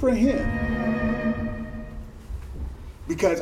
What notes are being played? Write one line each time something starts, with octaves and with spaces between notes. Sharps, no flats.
D2 B2 A#3 D#5